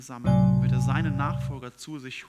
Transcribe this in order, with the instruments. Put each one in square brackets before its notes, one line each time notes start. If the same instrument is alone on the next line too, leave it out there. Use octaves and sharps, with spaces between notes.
[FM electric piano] C#2 A2 C3 F#3 D5 G#5